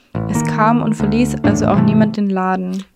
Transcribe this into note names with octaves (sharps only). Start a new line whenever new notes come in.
A1
D#3 A#3
D2
G#1 E2 A2 D4
G#2 C3 E3 A3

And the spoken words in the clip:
Es kam und verließ also auch niemand den Laden.